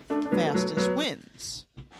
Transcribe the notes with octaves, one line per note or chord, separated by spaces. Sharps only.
A3 D4
D4
F#3 B3
A3
F#3 B3
F#3 B3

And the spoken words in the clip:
Fastest wins.